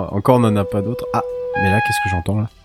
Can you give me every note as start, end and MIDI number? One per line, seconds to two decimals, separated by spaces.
0.29 1.85 71
1.55 2.20 80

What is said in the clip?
Encore, on n'en a pas d'autres. Ah, mais là, qu'est-ce que j'entends là?